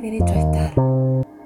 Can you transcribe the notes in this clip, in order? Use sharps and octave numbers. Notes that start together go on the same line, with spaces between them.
F2
D#2
C3